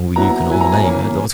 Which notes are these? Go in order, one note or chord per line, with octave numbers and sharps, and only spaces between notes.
A#2 F#3 B3 E4 A#5
A#2 F#3 B3 E4 G#5
A#5
G#5
E3 A#3 C#4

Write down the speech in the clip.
hoe we hier kunnen ondernemen. Door het